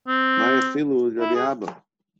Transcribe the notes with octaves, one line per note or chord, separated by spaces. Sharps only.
C4
E4
G#4